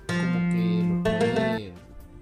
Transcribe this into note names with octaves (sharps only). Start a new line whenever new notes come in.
F3
A3
A#3
A3